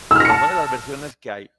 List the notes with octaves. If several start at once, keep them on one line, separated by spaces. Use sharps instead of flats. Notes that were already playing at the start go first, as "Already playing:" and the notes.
A5 E6 F6 A#6 C#7